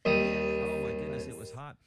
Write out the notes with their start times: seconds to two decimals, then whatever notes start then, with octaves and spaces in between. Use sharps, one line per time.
0.05 D#2 D#3 G3 D#6